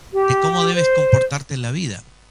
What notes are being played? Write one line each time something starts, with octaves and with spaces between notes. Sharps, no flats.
G4
C5